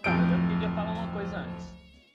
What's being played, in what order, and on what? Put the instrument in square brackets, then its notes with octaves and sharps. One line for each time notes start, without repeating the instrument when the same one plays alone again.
[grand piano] D1 F2 F3 G6 D7